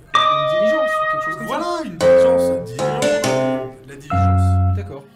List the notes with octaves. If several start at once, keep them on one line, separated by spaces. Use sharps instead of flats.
D#5 D6
F2
D2
D4
C3
F#2 F5 E6